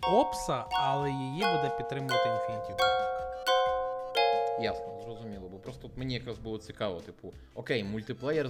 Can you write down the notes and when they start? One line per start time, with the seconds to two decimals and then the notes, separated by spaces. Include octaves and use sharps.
0.03 C5 F#5 A#5 C#6
0.71 F#5 A#5 C#6 F#6
1.40 A#4 F5 G#5 C#6 F#6
2.09 C5 F5 C6 F#6
2.79 C5 F#5 C#6 F6
3.47 C5 F#5 C6 F#6
4.15 A#4 C#5 F5 G#5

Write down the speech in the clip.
Ops, але її буде підтримувати Infinity Ward. Ясно, зрозуміло. Бо просто мені якраз було цікаво, типу, окей, мультиплеєр